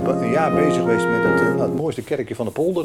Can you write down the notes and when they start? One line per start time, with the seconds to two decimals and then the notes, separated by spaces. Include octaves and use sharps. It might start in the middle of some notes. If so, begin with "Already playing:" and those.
Already playing: C3 F3 G#3 C#4 F4
0.15 D#5
0.51 F3 C4 F4 G#4 C5
0.87 A#4
1.22 C3 F3 G#3 C#4 G#4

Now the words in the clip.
een jaar bezig geweest met het, eh, nou, het mooiste kerkje van de polder.